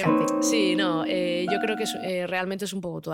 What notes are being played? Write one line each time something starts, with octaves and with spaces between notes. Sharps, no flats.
A#3 C4 D#4 B4 C#5
F5 F#5